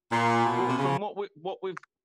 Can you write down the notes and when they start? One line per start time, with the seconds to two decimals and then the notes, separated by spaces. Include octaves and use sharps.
0.12 A#2
0.45 B2
0.68 C3
0.78 C#3